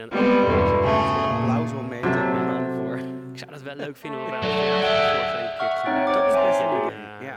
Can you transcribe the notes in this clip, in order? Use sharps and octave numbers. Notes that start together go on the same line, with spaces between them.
G3 G#3 B3 C4
E2 G2 B2 D3
C#3 A3 G#4
A#2
C3 F#3 A4 E5
A3
D3 F#3
G#4 E5 F#5 G5
E5 F#5 C#6 F6
C4 D#4 C#5 G5 F#6 A6
C5 C#5 D6
E5 G5 G#5 A#5 C6
F#4 G#4